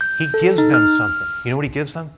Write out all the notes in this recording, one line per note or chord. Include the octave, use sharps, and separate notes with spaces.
G6
A4
D#4
F6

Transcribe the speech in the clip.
he gives them something. You know what he gives them?